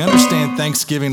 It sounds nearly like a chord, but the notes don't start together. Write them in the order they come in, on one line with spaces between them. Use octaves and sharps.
C#5 C5 B3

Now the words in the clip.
understand Thanksgiving